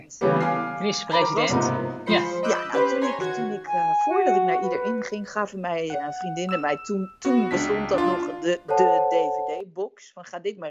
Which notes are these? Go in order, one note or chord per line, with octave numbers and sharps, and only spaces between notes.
C#3 E3 G3 A3 B3 G4
F5 G#5 D6 F6 C7
A#4 A#5 B5 D6
G#2 C3 F3 A#3 B3 D#4
F3 G#3 F4 C5 B5 C#7
D#5 B5 D6 E6 F#6 G6
C#4 G4 B4 C5
C#5 G#5 A#5 C6
D#3 F#4 G#6
G#5
F#4
B4
F#5
E6 E7
B3 F#4
C#2 D4 B6
D4 F4
A4 C5 C#5 F#5 A5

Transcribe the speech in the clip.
Deense, Minister-president. Ja, ja nou toen ik, toen ik uh, voordat ik naar iedereen ging, gaven mij uh, vriendinnen mij, toen, toen bestond dat nog de, de DVD-box, van ga dit maar